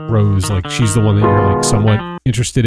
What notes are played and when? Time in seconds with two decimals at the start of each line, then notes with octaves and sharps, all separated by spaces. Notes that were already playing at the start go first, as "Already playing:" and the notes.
Already playing: D#3
0.44 D#3
0.50 D3
0.65 D3
0.82 D#3
1.21 B2 G#3 B3 F4
1.88 G3
1.99 F3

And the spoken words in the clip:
Rose. Like she's the one that you're like somewhat interested